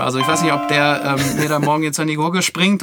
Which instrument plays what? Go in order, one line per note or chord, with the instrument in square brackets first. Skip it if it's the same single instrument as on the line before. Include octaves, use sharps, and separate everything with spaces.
[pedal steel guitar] D4 G5 C6 [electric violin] E5 F5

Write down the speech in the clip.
Also ich weiß nicht, ob der ähm, mir da morgen jetzt an die Gurgel springt